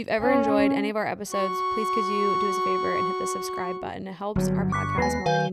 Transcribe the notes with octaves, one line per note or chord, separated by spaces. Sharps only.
C#4
F#4 C#6
G1 G2 F#3
C#6 D6 F#6 B6
D#2 G#3 B3 B4 G#5 A#6 C7
D#3 B4 F5 G#5 G6